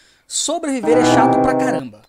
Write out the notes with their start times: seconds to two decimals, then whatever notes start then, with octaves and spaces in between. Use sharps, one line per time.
0.83 D#3
0.92 B2
1.02 E3
1.11 C3
1.20 D#3